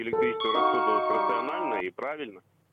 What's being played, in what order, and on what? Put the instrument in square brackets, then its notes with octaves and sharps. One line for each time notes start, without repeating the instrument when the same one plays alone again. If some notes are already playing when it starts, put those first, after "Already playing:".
[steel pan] A4
[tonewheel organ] C#6
[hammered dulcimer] D#4 F#4 F5
G3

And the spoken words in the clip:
электричество расходовалось рационально и правильно.